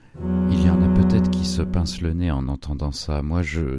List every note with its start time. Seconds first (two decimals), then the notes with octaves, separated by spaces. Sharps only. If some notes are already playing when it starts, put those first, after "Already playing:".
0.17 E2 F#3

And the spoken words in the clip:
Il y en a peut-être qui se pincent le nez en entendant ça, moi je